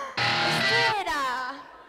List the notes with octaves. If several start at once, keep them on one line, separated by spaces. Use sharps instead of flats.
D#2 A#2
G4 E5